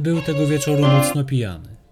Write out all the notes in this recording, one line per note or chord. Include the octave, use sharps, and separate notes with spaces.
C#5
C4 D4 F4 C6